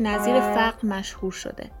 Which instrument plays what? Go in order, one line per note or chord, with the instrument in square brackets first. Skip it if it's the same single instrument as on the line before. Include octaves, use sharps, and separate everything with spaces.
[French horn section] G#3 [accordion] F#4 F#5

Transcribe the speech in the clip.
نظیر فقر مشهور شده.